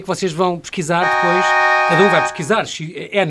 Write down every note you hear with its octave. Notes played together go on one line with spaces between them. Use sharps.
F#4 D#5 G5 G#5 A#5